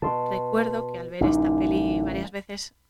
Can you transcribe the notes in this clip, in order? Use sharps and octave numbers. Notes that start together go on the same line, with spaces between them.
B2 A5 C6
A1 F#2 D3 D#4